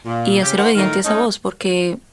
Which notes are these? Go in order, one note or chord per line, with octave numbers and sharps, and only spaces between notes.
A#2
C#3 C#4 G4
D#4 A#4 C5 F#5
A2 D#3 D#4 A4 A#4 F5
G#3 A3 C#4 D#4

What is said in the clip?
y a ser obediente a esa voz, porque